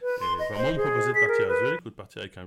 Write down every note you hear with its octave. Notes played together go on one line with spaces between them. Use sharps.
B4
C6
D#5
C5
G#4
B6
A#4
B4